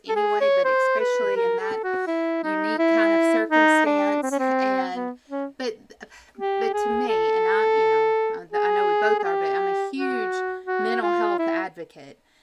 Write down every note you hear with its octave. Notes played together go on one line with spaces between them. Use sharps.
A4
G#4
C#5
C5
B4
A#4
A4
F#4
E4
D#4
E4
D#4
D4
C4
C#4
C4
B3
C#4
G4
G#4
A4
G#4
G#4
G4
F#4
F#4
F4
E4